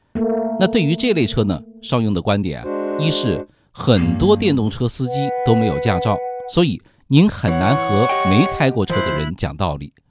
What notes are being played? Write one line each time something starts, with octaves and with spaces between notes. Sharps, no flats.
A3 A#3
G#3 D4 F#4 C5
G2 A#3
B4 F#5
E3 C#5 F#5 C#6
G4 D#5 G5
D#3 F3 E4 C5 F#6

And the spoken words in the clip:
那对于这类车呢，邵雍的观点啊，一是很多电动车司机都没有驾照，所以您很难和没开过车的人讲道理，